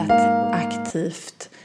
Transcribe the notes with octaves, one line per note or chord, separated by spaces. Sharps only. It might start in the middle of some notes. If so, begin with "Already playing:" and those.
Already playing: G#2
A#3 F5
A#3